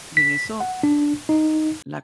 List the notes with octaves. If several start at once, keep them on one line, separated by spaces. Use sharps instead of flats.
B6
F#5
D4
D#4